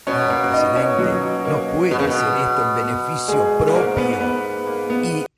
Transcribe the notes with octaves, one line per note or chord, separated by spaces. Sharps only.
B2 C#4 C#5
A#3 A#4
D#4 D#5
C#4 C#5
F#3 F#4
A#3
B2
C#3
B2
B3
G#3 G#4
A#2
G#2 A#3 A#4
B3 B4
B3 B4
A#3
B3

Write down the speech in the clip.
no, presidente, no puede hacer esto en beneficio propio y,